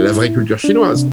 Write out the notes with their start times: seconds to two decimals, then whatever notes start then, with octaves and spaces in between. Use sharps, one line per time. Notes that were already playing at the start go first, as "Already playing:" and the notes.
Already playing: E4
0.64 D4
0.95 C3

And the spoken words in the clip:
est la vraie culture chinoise.